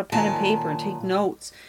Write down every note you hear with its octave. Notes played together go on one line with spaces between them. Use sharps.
A#2 D#3 F#3 G#5 A5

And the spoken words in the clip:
a pen and paper and take notes